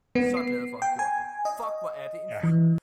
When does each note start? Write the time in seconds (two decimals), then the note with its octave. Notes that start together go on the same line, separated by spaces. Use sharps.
0.15 B3
0.37 C7
0.82 G5
0.99 G#5
1.45 D#5
2.43 E3